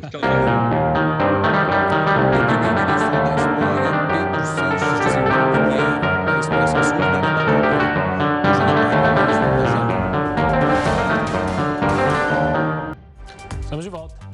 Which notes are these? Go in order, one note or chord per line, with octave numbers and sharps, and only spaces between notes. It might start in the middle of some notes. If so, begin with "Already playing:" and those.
C2 A#3
A#2
D#2
D#3
G2 C4
D#3 A3
G3
F#2 G3
D#3
G3
C2 A3
A#3
A#2
A3
F#2 A3
G3
D3 G3
A3
D#2 A3
D3 A#3
G2 A3
C4
D#3
D4
F#2 G4
D#3
F#2 A#4
A4
D3 A#4
G4
C2 A4
A4
C3 D#3 G4
D2 A#4
D3 A#4
F#2 A#4
D#3 A#4
D#2 A#4
D3 A#4
F#2 A#4
D#3 A#4
A#4
D2 A4
G4
D3
F#4
F#2
D3
G2 G3
A3
D3
A3
D#2 A3
A3
D3 G3
A3
C2
A#2
F#2
D3
D#2 A#3
C4
D3
C4
F#2 A3
A#3
D#3 A3
F#2
D3
G2 A#3
C4
D3
D4
D#2
D#3